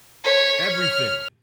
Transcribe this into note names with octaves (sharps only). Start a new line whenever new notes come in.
C#5 B6
F6